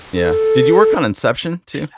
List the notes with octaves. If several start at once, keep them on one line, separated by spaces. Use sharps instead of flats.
A4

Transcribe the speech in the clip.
Yeah. Did you work on Inception too?